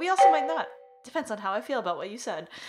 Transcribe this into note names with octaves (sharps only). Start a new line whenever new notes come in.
B4 C#5 G5